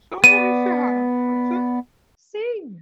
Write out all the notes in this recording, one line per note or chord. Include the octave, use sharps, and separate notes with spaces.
B3 D5 D#7